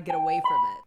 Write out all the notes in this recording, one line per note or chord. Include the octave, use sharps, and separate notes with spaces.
G5
B5